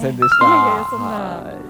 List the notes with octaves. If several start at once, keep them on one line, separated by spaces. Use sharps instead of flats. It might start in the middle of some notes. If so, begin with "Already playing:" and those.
E6
F6
C6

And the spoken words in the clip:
すい。ませんでした。いやいやそんな。は